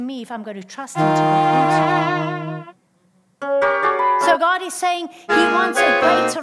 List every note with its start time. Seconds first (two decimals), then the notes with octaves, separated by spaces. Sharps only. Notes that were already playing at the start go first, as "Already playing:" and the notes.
0.96 D#3 F4 G5
3.42 C#4
3.61 C#4 G4 A#4 C#5
3.83 F#4 G#4 D5
3.99 B5
4.21 A3 C#4 A5
5.29 G#3 A#3 F4 G#4
5.75 C4 F4 G#4 B4 C#5
6.02 B2 A#3 C4 D#4 F#4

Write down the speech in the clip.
me if I'm going to trust him to go into them. So God is saying he wants a greater